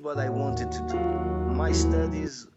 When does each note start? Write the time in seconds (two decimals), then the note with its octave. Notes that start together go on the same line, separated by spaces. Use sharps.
0.15 A2 F#4
0.49 D#2
0.90 F#3 F4 F5
1.69 A2 E3 F#3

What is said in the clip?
what I wanted to do. My studies